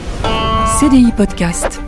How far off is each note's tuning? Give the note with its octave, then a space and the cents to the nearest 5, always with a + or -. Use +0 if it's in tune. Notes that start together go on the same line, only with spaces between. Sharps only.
A3 +15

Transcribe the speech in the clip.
CDI Podcast.